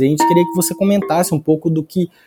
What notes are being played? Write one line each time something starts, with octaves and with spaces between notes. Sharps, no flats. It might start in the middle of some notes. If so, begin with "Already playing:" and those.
E4
G4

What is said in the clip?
E a gente queria que você comentasse um pouco do que